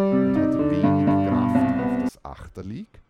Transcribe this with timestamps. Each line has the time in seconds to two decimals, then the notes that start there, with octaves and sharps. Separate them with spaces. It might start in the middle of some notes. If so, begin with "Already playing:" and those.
Already playing: G3 D5
0.12 C3
0.35 D#4
0.59 D3
0.83 G2
1.07 G2
1.31 B2
1.55 C2
1.78 B3